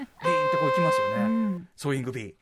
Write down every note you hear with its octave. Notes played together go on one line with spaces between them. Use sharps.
C5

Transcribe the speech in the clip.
ビーンってこう行きますよね。うんソーイング B。